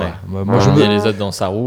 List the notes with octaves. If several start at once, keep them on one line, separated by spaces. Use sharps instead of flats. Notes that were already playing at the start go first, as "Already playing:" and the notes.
G2
G#3